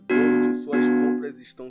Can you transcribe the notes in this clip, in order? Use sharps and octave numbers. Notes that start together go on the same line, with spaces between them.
B3 D4 F#4
B3 D4 F#4